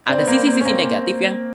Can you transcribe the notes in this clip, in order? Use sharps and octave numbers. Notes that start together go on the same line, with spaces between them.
C4 D4
B3
A#3 C4
A#3 C4
C#4
A#3 C4